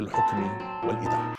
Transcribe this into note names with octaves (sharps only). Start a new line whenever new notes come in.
C4 A5
F#3
C4
A#2
D#4 A5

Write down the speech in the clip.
الحكم والإدارة